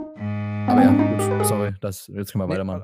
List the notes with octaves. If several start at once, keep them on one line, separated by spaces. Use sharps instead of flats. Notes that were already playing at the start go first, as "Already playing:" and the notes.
Already playing: D#4
G#2
B3
C4
D4
D#4
G4
B4
G#4